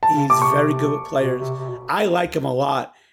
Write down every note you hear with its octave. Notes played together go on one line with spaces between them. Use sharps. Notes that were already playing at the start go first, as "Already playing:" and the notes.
A5
C#3
C3 D6
C#6
B2
C3
C3
B2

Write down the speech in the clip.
He's very good with players. I like him a lot.